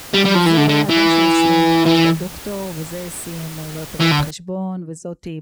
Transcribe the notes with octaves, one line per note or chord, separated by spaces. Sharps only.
G3
G3
F3
E3
D3
D3
E3
E3
E3
D3